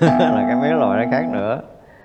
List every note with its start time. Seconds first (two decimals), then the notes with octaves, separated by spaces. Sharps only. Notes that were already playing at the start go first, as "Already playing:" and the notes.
0.06 B3 E5 F5 G5 G#5